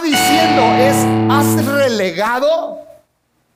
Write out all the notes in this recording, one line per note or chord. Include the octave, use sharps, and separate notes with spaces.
A2 F#5